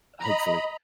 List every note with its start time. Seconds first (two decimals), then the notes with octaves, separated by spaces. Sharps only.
0.20 A#5
0.24 B5
0.28 D#5